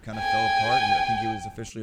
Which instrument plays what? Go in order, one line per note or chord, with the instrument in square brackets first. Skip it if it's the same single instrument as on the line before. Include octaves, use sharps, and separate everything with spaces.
[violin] G5 G#5